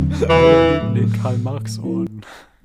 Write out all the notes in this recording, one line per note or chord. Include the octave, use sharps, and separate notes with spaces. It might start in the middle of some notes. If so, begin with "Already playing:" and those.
Already playing: E2 D3 F#3 C4
E3
A2 F#3 A3
F#3 C4 E4